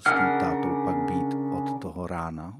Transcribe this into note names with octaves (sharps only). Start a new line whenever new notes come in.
C#3 D4 A#4 F#5 F6